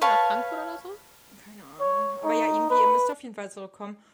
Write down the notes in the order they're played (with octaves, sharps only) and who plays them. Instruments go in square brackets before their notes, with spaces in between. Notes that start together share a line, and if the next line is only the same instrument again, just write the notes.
[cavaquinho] B4 C#5 F5 A5
[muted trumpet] C#5
D#4
B4